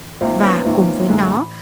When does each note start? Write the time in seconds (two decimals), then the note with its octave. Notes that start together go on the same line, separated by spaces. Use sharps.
0.21 C#2 C3 D#3 A#3 C4
0.42 B3 C#4
0.57 B3
0.65 C#2 C3 D#3 A#3 C4
1.09 F#2 D3 G#3 A#3